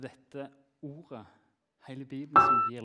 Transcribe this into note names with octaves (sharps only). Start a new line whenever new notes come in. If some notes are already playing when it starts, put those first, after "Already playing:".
E6